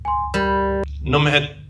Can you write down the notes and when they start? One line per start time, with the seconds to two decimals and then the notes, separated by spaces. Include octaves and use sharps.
0.05 G#5 C6
0.34 G3 A#4 B5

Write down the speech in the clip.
når vi,